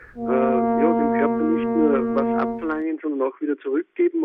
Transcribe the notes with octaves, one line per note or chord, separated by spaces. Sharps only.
B2 A#3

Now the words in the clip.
Äh, ja, dem Körper nicht nur was abverlangen, sondern auch wieder zurückgeben.